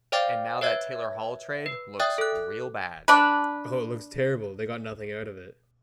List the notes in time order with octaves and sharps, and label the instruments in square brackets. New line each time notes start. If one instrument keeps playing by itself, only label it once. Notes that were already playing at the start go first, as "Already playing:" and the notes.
[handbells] C5 D5 F5 G5 D6 A6
B4 C#5 E5 G#6
B4
D5 E5 G5 D#6 F#6 A6
A4 F#6
[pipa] D4 B4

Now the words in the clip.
and now that Taylor Hall trade looks real bad. Oh, it looks terrible. They got nothing out of it.